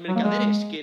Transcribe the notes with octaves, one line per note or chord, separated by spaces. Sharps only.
F#3
A#3
G#3